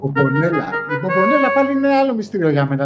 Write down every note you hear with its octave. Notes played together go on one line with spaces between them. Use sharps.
A#4
A#4
G#4
A#4
B4
C#5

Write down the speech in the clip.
Μπομπονέλα. Η μπομπονέλα πάλι είναι άλλο μυστήριο για μένα.